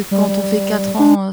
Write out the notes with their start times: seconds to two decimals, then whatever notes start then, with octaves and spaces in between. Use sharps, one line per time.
0.11 G3
0.29 G3
0.99 D4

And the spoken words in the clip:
quand on fait 4 ans,